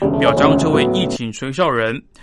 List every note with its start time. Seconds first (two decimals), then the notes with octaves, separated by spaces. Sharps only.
0.02 E1 D2 C#3 G3
0.14 A3
0.26 C#4
0.37 E1 D2 C#3 C#4
0.73 A2 F#3 B3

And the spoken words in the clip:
表彰这位疫情吹哨人。